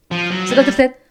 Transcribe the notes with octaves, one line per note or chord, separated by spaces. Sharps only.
F3
F#3
G3